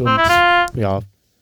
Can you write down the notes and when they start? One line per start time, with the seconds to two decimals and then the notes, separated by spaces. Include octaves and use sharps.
0.06 C4
0.18 E4
0.29 F4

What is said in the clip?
und ja,